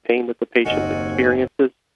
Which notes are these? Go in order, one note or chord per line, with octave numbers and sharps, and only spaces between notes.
F#1 D#2 C4 F#4 A#4 D5 D#5 G#5